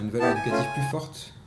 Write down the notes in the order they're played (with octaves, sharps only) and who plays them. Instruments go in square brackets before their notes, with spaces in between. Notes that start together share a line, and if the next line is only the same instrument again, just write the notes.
[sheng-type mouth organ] B3 E4 G4 A5
G#5
A3 C#4 F4